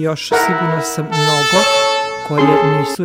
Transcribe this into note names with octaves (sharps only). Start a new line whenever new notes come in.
E4 A#4 F#5 A#5
A4
C#5 E6
C#4 G#4 A4 C6